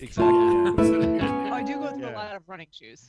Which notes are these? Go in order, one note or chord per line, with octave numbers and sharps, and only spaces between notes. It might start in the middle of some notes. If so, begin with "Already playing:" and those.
A3 F4 A5
A3 E4 B4
B3 C#4